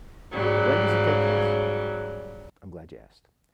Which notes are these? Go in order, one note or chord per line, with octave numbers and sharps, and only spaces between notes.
G#2 C#3 F#3 G3